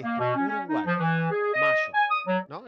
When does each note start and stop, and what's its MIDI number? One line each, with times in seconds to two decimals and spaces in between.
0.04 0.17 58
0.20 0.32 47
0.36 0.46 61
0.48 0.62 61
0.69 0.81 63
0.87 0.96 53
1.00 1.31 52
1.32 1.50 68
1.54 1.83 75
1.94 2.05 80
2.11 2.22 87
2.27 2.38 54